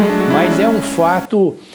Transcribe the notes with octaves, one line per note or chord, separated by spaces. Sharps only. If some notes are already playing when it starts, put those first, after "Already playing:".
Already playing: F#3 G#3 A3
D4
F#4
E4
D4
C#4